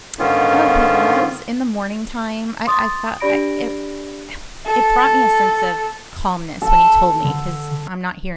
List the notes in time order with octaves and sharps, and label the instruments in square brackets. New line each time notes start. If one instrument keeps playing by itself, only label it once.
[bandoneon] G#2 D3 D#3 B3 C#4 F4
[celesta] C6 D6 D#6 A6
D4 G4 D5 B5 A#6 D7
[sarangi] A4
[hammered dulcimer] A4 A5
[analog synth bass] D3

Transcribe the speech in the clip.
Oh, he loves in the morning time. I, I felt I, it, it brought me a sense of calmness when he told me because I'm not here